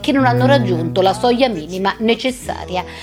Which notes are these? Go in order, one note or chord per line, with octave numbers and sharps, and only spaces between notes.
B2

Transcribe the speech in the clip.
che non hanno raggiunto la la soglia minima necessaria